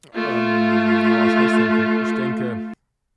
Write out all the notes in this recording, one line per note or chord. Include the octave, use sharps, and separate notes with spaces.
A3 F4